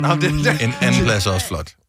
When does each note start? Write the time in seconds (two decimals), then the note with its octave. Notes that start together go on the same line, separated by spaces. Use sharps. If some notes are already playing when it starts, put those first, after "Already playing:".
Already playing: D3
0.82 F#3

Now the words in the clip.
Nej, men det, det, En anden plads er også flot.